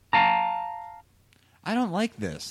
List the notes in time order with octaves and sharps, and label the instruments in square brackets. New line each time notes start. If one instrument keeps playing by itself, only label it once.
[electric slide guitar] F5 A5 A#5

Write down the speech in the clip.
I don't like this.